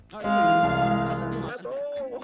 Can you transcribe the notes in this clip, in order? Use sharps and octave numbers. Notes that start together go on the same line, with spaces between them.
G#3 F5
E3
C2
G#3